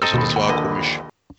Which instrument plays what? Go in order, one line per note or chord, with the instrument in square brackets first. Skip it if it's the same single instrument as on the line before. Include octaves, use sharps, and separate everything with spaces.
[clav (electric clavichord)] C4 A4 D#5 [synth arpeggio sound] A#5 D#6 E6
[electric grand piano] D#2 B5 [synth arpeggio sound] B2
[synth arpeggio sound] F#5
[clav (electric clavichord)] A#1 D3 D#5 [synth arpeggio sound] B4